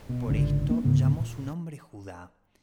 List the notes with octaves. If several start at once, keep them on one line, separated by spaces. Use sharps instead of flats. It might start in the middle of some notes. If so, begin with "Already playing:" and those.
B2
G#1 C#2 D3
A#3 D4
D2 G#2 C#3 B3
A#2